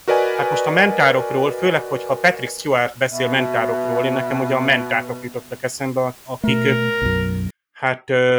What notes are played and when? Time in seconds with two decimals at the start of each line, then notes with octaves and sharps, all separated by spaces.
0.08 F#4 A#4 B4 D5 D#5 G#5
3.12 B2 E5
6.44 B2 A3 A#4
7.02 B1 F#2